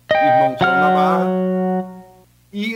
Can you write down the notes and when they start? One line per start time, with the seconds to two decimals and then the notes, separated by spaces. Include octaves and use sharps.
0.11 D#5 G5
0.61 F#3 F#5 F6